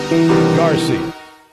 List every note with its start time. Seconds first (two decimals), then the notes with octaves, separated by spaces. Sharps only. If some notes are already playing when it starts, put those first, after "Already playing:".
Already playing: D3 G3 B3
0.11 E3
0.29 C3 D#3 G3 B3 D4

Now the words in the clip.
Garcia.